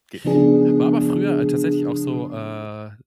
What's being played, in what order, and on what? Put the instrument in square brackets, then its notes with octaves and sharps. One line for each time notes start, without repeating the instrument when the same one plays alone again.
[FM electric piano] C#3 F3 B3 D4 G#4